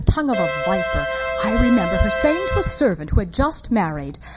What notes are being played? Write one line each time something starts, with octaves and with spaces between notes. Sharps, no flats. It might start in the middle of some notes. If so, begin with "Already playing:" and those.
C5 E5